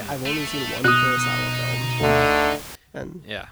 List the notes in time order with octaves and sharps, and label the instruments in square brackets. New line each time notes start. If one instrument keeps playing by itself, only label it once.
[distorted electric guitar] A3
[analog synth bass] B2 [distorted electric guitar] D#4 [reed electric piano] D#6 F#6
[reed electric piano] D2 [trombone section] D3 A3